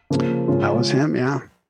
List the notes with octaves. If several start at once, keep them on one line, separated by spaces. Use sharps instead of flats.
C#3 F3 A#3
C#3 G#3 C#4 F4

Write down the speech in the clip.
That was him, yeah.